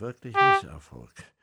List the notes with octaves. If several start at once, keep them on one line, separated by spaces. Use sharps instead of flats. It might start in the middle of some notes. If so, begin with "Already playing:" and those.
G4